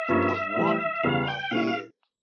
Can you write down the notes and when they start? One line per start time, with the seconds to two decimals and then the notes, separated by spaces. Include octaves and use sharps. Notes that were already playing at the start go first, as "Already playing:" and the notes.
Already playing: E5
0.09 G2 F3 A#3 C#4
0.56 A2 E3 G3
1.03 E2 C#3 G3 F5
1.28 G5
1.51 A#2 G3 C#4 E4 F5
1.67 F5